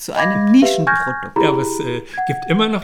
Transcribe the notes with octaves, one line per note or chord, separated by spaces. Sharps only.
D#5 F5 B5 D6 G#6 A#6
G4 B4 E5 F5
G#5 C#6 F6 G6 G#6 A#6
E4 G4 G#4 A#5 B5
F#5 G#6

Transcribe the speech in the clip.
zu einem Nischenprodukt. Ja, aber es äh, gibt immer noch